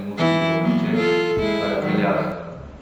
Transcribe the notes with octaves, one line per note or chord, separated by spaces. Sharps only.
E3 B3 E4
F#3 A#3 B3
F4 A4
G#3 E4
D#3 F#3